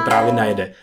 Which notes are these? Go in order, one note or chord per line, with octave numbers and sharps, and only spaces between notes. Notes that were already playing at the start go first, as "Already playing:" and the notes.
Already playing: E4
C#3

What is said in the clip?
právě najede